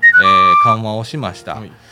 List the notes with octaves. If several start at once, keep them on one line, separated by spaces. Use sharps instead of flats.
A#6
F#6
D6